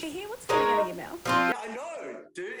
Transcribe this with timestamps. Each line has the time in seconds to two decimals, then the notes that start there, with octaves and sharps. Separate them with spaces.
0.49 G#3 D#4 A#4 C#5
1.25 F3 C4 F4